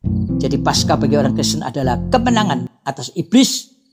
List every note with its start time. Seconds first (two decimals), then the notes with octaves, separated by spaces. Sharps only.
0.04 B1 F#2 A2
0.28 B1 E3 C4
0.75 F#2 A#2 F3
0.97 A1 A2
1.84 F1 F3
2.28 B2 F3